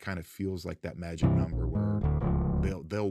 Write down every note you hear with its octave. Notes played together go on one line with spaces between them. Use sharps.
C#2 G2 C3 E3
A#1
G#2
D1 D2
D1 C#2 F3